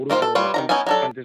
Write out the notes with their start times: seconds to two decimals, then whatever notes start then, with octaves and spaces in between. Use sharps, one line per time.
0.10 D#3 A#3 F4 C5
0.22 A4
0.35 G3 F4 B4 C#5
0.54 D#3 F#3 A#5
0.69 B3 C#4 D#4 E4 G#5
0.87 F#3 D4 A4